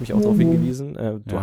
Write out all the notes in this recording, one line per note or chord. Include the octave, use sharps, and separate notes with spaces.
G#3
E3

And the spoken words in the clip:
mich auch darauf hingewiesen, äh, du Ja.